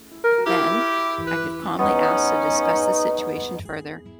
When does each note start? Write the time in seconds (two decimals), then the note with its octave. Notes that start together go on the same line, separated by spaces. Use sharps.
0.24 A#4
0.46 E4 G4
1.27 B4
1.79 B3 C#4 D#4